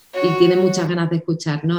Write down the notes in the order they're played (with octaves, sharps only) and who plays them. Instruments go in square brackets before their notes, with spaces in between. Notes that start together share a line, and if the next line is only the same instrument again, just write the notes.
[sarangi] F#4 [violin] C#5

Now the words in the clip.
tiene muchas ganas de escuchar, ¿no?